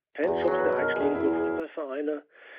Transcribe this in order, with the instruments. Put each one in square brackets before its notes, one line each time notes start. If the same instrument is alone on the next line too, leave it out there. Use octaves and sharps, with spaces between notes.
[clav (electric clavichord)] E2 [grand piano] F#4
[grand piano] G#4
[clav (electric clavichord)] F#3
[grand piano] B4
[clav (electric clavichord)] B2
[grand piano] A#4
[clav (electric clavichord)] E2 [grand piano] G#4
[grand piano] E4
[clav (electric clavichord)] E2
[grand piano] G#4
[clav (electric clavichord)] F#3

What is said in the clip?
Fanshops der einschlägigen Fußballvereine